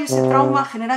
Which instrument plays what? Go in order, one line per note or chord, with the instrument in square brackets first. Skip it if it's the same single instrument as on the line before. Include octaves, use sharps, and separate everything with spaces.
[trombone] C3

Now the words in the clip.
y ese trauma genera